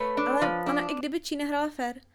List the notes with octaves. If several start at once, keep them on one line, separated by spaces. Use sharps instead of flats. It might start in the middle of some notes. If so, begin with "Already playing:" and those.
Already playing: A3 B4 C#5
D4
F3
D4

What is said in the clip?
Ale ona i kdyby Čína hrála fair,